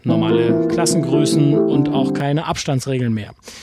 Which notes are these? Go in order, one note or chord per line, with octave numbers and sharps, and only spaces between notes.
E3
A#3 F4
E3
A#3 F4
E3
A3 E4 G4
E3
A3 E4 G4
D3
G3 C4 G4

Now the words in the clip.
Normale Klassengrößen und auch keine Abstandsregeln mehr.